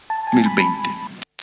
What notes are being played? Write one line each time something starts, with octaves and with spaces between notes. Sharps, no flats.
A5
G#5
B5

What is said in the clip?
2020.